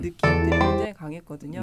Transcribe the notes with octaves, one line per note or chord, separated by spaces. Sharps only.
E2 A4 D5
E4
D5
G3 G4 C5